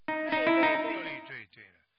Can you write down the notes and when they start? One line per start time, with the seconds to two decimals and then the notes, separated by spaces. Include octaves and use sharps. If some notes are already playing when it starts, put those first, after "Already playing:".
0.08 D#4
0.32 D#4
0.47 E4
0.63 D#4